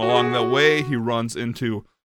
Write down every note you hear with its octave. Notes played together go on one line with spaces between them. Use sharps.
F#4
G#4
F#4